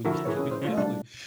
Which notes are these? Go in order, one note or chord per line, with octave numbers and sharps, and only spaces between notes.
D3 F3 E4 F#4 A4 A#4
E4 G#4 A#4 B4 C#5
C#4 G#4
C5
A3 F4
G3 D4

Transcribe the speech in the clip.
у них довольно вялый.